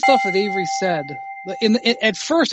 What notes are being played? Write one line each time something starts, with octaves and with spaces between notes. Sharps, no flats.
G5 C7